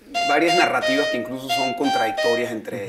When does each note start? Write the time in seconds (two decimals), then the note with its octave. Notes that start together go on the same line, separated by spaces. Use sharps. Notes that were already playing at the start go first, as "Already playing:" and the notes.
0.15 F5
0.48 F5
0.82 D#5
1.50 F5
1.84 G5
2.18 D#5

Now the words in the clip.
varias narrativas que incluso son contradictorias entre